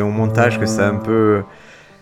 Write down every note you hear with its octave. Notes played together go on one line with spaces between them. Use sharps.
A2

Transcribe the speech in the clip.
au montage que ça a un peu